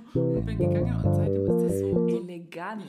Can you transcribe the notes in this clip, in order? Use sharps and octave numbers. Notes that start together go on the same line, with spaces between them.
C3 E3
A1
G2 D3 F3
A1
G2 D3 F3
G2
F3 A#3
G2
F3 A#3